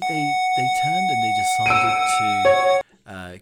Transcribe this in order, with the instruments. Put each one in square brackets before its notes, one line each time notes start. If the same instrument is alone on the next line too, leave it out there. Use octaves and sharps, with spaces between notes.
[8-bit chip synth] F#5
[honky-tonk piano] E6 D7 D#7
C#5